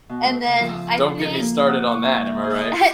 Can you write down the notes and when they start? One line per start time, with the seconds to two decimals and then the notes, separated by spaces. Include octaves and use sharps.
0.09 B2
0.25 A3
0.47 C#3
0.60 F3
1.06 A4
1.39 A#3
1.67 F#5
1.88 C#6
2.03 E4
2.25 G5
2.44 G#4
2.61 D#5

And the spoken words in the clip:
And then I Don't think, get me started on that. Am I right?